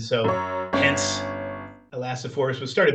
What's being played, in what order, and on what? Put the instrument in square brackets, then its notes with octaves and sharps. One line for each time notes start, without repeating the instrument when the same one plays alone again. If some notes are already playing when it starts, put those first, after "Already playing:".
[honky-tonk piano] F#2 C#5
G1 C#4 C#5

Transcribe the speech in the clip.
so hence Elastiforce was started.